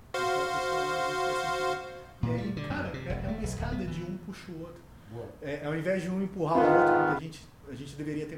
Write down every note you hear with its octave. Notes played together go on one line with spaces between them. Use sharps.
F#4 C5 F5
A#2
G3
D3
F#2
C3
E1
A3
B1
D1
B3
E3
G#2 D#3 B3 C4 F4 B4